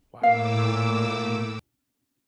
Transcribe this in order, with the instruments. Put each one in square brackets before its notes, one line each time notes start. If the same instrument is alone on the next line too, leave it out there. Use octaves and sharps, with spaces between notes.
[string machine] A2 D6 E6 [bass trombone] A#3 [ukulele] F5